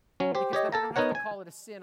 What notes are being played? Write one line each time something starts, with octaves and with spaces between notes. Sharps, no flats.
F#3 C#4
G4 C5
G4 C#5 D#5
A4 A5 A#5
B3 D#4 A#4 C#5 F#5
G#5